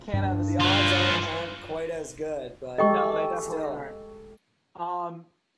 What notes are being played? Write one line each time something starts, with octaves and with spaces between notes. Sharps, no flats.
G2 D4
F4 B4
G#3 G4 A4 D#5 G5 C#6